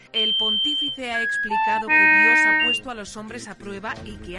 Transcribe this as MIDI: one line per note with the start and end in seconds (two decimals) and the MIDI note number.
0.15 0.91 103
1.14 1.48 92
1.50 1.81 81
1.89 2.64 63
1.89 2.41 99
2.60 2.75 101